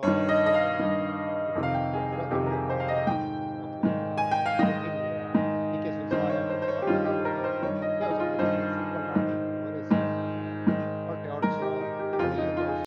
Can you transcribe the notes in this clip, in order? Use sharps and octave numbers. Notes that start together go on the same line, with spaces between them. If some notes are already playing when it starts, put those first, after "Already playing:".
G2 D#3 C#5
D#5
D#5
F5
G2 D#3
F2 C3 D#3
F5
G5
G#4
G#4
F2 C3 D#3 G4
A#4
G#4
C5
F5
D#5
G#2 D#3 G5
G#2 D#3
G#5
G5
F5
G#2 D#3 D#5
G#2 D#3
G2 D#3 C5
C#5
C5
C5
C#5
G4
G2 D#3 F4
G4
A#4
C5
G2 D#3 C#5
D#5
G#4
D#4
F4
G2 D#3 C5
G#2 D#3
G#2 D#3
G#2 D#3
G#2 D#3 A#4
G4
D#4
G4
G4
F2 C#3 F4
D#4
F4
G#4